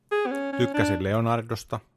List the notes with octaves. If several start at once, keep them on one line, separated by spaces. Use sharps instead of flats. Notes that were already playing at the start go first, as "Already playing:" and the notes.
G#4
B3
C#4
C#4
D4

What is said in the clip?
Tykkäsin Leonardosta,